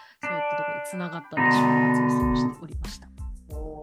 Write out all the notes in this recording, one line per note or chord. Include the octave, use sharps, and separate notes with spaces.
D4
B2 D3 D#4